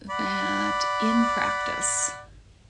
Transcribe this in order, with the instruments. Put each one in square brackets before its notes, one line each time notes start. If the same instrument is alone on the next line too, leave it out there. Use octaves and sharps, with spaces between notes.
[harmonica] D5 F#5 B5